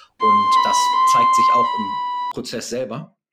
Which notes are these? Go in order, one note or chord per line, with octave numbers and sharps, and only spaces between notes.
C6
B5
C6
B5